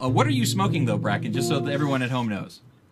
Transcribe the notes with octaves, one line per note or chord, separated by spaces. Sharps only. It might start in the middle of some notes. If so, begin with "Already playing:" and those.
A#2 C#3
B2 D#3 E3
A#3 F4